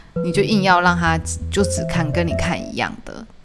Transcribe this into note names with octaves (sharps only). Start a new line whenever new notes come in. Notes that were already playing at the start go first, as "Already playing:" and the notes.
F3 B4
D3
D3
F3
E2
E2
E2
E2
F2 C5
E3 E5
C3 D5
F2 D5
F2 E5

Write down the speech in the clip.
你就硬要让他就只看跟你看一样的，